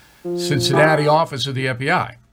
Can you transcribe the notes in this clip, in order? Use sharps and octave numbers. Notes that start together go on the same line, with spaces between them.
F3
E4 G4 G#4